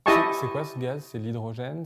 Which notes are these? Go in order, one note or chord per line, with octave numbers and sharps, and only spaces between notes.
E4 G4 D#5 G#5 A5 C#6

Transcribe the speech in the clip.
C'est quoi ce gaz? C'est l'hydrogène?